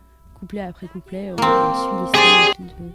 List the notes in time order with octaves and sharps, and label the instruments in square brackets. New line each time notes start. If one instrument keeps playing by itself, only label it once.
[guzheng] A#3 C4
[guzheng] G4 C5 D5 [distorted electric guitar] G#4